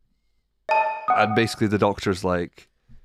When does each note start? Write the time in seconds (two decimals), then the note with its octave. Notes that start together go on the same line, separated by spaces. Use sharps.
0.69 D#5 A5
1.08 F#5 D#6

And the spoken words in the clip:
and basically, the doctor's like,